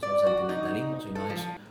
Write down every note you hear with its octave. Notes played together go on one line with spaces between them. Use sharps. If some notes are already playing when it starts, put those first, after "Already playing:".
D5
F#4
D#4
A4
F3